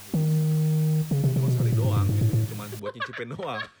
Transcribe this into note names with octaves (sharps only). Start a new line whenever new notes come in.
D#3
C#3
C3
C3
B2
A#2
A2
G#2
G2
G#2
A2
A2